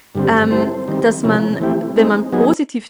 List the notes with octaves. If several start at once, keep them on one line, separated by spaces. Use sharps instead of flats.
G2 D3 G3 C4
G3 C4 E4 A4 C5
D#3 G3 C4
C3 F3 A#3 C#4 E4
E3 A3 C4 E4 G4
G#3 C4 D#4
F#3 B3 D#4 G#4